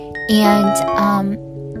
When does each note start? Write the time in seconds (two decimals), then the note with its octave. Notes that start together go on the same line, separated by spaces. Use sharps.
0.15 A#6
0.44 F4 E5 E6
0.64 E5 G#5
0.88 F4 C#6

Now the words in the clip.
and um,